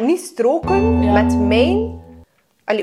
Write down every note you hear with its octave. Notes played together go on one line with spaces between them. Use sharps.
E2 A5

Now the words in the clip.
niet stroken Ja. met mijn... Allee,